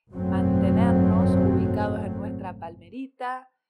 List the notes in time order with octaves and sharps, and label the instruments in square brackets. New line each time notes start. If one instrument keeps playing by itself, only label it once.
[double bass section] G#1 F#2 B2 F#3 A3 C4